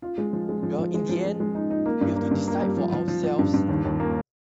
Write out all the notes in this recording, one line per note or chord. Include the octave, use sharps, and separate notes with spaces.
F4
G#3
F3
G#3
F3
F3
G#3
F3
G#3
G#3
D#4
D#4
A#3
G2
A#3
G2
A#3
G3
F3
F3
F3
F3
G2
G2
D#2
D#2
A#3